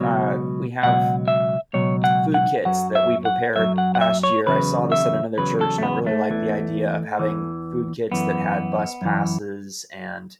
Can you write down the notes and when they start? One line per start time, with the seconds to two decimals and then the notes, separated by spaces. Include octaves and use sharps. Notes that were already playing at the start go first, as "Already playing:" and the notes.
Already playing: C#2 B2 F#3
0.83 C#2 B2 F#3 F#5
1.28 E5
1.73 C#2 B2 F#3 C#5
2.04 F#5
2.34 F#5
2.65 F#2 F#3 F#5
2.95 E5
3.25 F#5
3.55 F#2 F#3 E5
3.78 F#5
3.95 F#5
4.01 E5
4.23 C#5
4.47 E2 C#3 F#3 B4
4.92 E5
5.37 E2 C#3 F#3 B4
5.61 A4
5.78 A3
5.83 B3
6.07 A3
6.29 E2 E3
7.19 E2 E3
8.11 F#2 E3 B3
9.02 F#2 E3